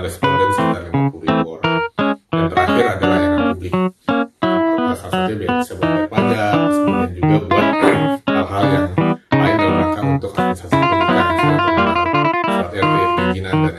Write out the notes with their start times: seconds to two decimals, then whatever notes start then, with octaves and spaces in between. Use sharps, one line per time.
0.23 C#3 B4
0.58 E3 A3 C4
0.94 C#3
1.28 E3 A3 C4
1.64 E3 A#4
1.99 G#3 C#4
2.33 E3
2.57 F#4
2.68 G#3 C#4
2.80 F#4
3.03 F#3 D4
3.38 A#3 C#4
3.73 F#3
4.09 A#3 C#4
4.43 F#3 E4
4.78 B3
5.13 F#3
5.49 B3
5.83 E3 D#4
6.18 G3 B3
6.53 E3 D4
6.88 G3
6.93 B3
7.23 D#3
7.51 F4
7.58 G#3 C#4 E4
7.73 D#4
7.83 D4
7.92 D#3 C#4
8.28 G#3 C#4
8.63 C#3 D4
8.98 E3 G3 B3
9.32 C#3 D#4
9.46 E4
9.59 D#4
9.68 E3 G3 B3
10.03 C#3
10.38 F#3 B3
10.72 C#3 E4
10.82 F4
10.92 E4
11.01 F4
11.08 F#3 B3 E4
11.20 F4
11.30 E4
11.39 D3 F4
11.49 E4
11.59 F4
11.68 E4
11.77 G3 A#3 F4
11.87 E4
11.95 F4
12.06 E4
12.13 D3 F4
12.25 E4
12.33 F4
12.44 G3 A#3 E4
12.82 D#3 F4
13.18 F#3 B3
13.53 D#3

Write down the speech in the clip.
responden sekitar 50 ribu orang. Dan terakhir adalah layanan publik. Salah satunya bisa buat bayar pajak, terus kemudian juga buat hal-hal yang lain dalam rangka untuk administrasi kependudukan, misalnya pengantar surat RT, perizinan dan